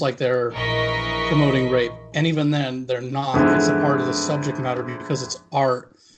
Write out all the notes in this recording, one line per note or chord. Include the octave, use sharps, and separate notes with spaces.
A#1 E3 A#4 D#5 C#6 B6
F2 G#2 D3 E3 G#3 B3